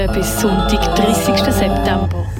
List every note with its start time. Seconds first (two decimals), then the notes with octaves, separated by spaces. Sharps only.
0.08 A2
0.22 A2
0.37 A2 D#4
0.48 A2 G#4
0.59 A4
0.66 A2 G#4
0.81 E3 G4
0.92 G3 F4
1.04 E4
1.11 E3 D4
1.26 G3 D4
1.39 A2
1.55 G3
1.70 C#3
1.84 G3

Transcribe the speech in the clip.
bis Sonntag 30. September.